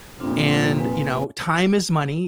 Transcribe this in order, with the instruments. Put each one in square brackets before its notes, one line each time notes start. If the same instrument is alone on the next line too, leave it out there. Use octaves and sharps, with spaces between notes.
[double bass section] F1 A#2 [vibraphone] C4 D4 F4
[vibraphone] C4 B4 G#5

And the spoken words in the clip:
And, you know, time is money.